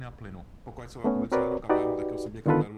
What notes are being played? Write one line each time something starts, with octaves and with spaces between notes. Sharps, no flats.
A3 B3 C#4
C4 F#4 A#4 B4 C#5 D5
D#4 F#4 G4 B4 D5
D3 D#3 B3 F4 A4 B4